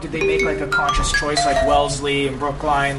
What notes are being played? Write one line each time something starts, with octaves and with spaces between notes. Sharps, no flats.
G4
C#7
F6
D6
G#6
F5
E5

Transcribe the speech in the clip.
Did they make like a conscious choice, like Wellesley and Brookline?